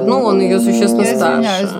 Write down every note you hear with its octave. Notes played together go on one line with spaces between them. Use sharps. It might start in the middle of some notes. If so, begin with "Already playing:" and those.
Already playing: C3
A#2
A#2
C3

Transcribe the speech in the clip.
Ну, он ее существенно Я старше.